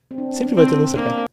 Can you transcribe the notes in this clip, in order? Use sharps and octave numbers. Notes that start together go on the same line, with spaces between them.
C4
D4
D4
C4
C4
A#3 D4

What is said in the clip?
Sempre vai ter louça, cara.